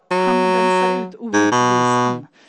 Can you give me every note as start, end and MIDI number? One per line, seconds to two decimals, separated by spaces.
0.11 1.09 54
1.33 1.48 44
1.52 2.15 47